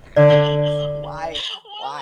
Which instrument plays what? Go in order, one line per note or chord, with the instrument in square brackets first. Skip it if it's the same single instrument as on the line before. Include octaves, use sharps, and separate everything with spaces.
[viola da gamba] D3 [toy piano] D5